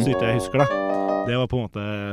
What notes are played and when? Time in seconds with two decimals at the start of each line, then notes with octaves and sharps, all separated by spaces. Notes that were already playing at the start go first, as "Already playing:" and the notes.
Already playing: F#2
0.12 C#5
0.59 C#5
0.70 G2 D5
0.89 D#5
1.08 D#5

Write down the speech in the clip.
Så vidt jeg husker, da. Det var på en måte